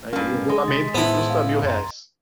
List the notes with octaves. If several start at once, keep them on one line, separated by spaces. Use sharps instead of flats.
G2 A#3 C#4
G#3 D#6
C3 A6 B6
A2 B3 E4 C5 A5 C6
F5
F#2 A#5 C6 A6